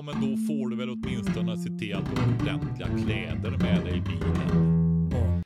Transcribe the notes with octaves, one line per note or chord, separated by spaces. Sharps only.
A3
G3
F3
D3
C3
B2
D3
D3
B2
A2
B2
A2
G2
F2
F2
F2
G2
E2
E2
F2
E2
F2